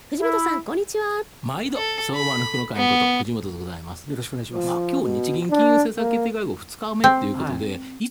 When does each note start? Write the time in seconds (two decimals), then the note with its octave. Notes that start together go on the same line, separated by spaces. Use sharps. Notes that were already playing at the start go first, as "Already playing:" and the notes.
0.20 E4
1.77 A4
2.15 B5
2.76 B3
4.53 F3
5.02 B2
5.51 D4
5.98 A#3
7.04 C4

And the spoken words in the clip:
藤本さんこんにちは。毎度相場の福の神こと藤本でございます。よろしくお願いします、まあ、今日日銀金融政策決定会合2日目ということで、はい、い。